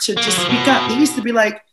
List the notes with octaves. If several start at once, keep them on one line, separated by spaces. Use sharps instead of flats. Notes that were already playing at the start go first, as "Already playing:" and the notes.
A#3
F#3
F3
B2